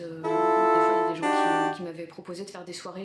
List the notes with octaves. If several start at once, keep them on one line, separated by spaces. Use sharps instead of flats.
E4 F4 A4
D4 D#4 F#4 G4